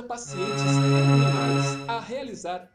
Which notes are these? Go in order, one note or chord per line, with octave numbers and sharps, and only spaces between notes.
C#3 E6